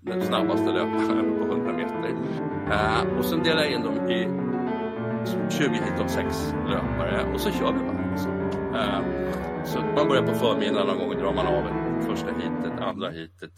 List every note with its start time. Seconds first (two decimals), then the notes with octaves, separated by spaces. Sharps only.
0.07 F#3
0.21 G#2
0.37 E4
0.50 A3
0.65 F#4
0.79 A3
0.93 E4
1.08 B3
1.22 G#3
1.36 B3
1.51 B2
1.65 F4
1.79 A3
1.94 E3
2.09 C3
2.23 D#3
2.37 D3
2.51 G2
2.67 D#2
2.81 G3
2.95 F#3
3.09 B3
3.23 G2
3.37 F3
3.52 D3
3.67 D3
3.81 C#4
3.95 F#3
4.09 F#3
4.24 C#3
4.38 B2
4.53 F#4
4.67 A3
4.81 A3
4.96 A#2
5.10 A#2
5.24 F#3
5.39 D#3
5.53 A#3
5.67 F3
5.81 F2
5.97 C3
6.10 A3
6.25 D#2
6.39 D3
6.53 B3
6.68 C2
6.83 A#2
6.96 G3
7.11 C2
7.26 D3
7.39 F3
7.54 C4
7.69 G#2
7.83 F#2
7.98 F#2
8.12 D3
8.25 G3
8.40 C#2
8.54 C#2
8.69 B2
8.83 C#2
8.98 F#3
9.12 F#3
9.26 E2
9.40 E2
9.55 D#3
9.70 A3
9.84 G#3
9.98 E3
10.13 A#2
10.28 A3
10.41 C#4
10.56 G#3
10.70 C3
10.85 G#3
10.99 C3
11.14 C2
11.28 D#3
11.42 F#4
11.57 A3
11.71 E3
11.86 B2
11.99 A#3
12.13 E2
12.29 B3
12.42 D3
12.56 A#3
12.70 B2